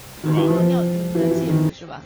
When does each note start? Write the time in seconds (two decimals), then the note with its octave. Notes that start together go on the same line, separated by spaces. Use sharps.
0.23 D#3
0.37 E3
0.50 F3
1.15 E3
1.31 E3
1.47 D#3